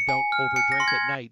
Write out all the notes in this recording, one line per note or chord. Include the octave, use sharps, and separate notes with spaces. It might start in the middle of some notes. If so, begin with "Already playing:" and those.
Already playing: C#7
G#5
F6
G#5 C#7
A#6
C6
G#6